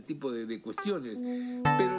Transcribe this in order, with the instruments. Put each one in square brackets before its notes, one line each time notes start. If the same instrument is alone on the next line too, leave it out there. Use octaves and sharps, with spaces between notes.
[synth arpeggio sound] G4
[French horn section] B3
[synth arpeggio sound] D3 A#6 [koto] A4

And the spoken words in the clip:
tipo de cuestiones. Pero